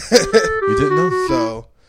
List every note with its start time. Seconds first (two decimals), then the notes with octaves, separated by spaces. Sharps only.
0.12 G4
0.32 A4
0.62 G4
0.90 F#4
1.10 F#4
1.28 E4